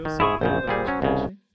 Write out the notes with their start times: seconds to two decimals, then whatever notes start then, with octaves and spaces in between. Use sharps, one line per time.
0.05 D#3
0.20 G#2 E4 G#4 C#6
0.41 A#1 F#2 C#3 C5
0.68 A#2 G3 G#4
0.87 F#3 C#4
1.02 C2 C#3